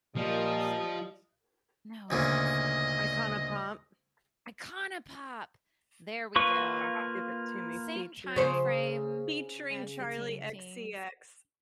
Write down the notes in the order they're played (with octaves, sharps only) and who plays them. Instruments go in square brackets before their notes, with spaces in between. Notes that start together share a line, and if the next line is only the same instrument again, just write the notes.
[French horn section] A#2 [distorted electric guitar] F3 [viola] G3 D#5
[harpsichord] D2 A#2 C#3 [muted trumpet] D#5
[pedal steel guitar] A#3 F4 B4 C#6
[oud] C#3 C5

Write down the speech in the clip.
Sleigh bells. No, it's not Sleigh Bells. Icona Pop. Icona Pop. There we go. Give it to me. Same time frame. Featuring Charlie Teen Teens. XCX.